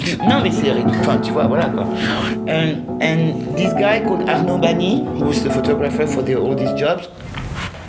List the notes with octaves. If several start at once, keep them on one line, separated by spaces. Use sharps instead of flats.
G#5
A2 F#5
B1
A3
F#3
A2
B1
A3
F#3
A2
B1
A3
F#3
A2
B1
A3
F#3
B2
B1
B1
A3
B2
B1
B1
D5
A3 E5
C#3 F#5
C#2
A3 G#5
F#3
C#3 F#5
C#2
A3
F#3
B2
E2
E2
A3
B2 E5
E2
E2
A3
C#3
C#2
C#2
G#3 C#5
D5
C#3 E5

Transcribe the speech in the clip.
non mais c'est réducteur, tu vois, voilà quoi. And, and this guy called Arno Bani, who was the photographer for the, all these jobs,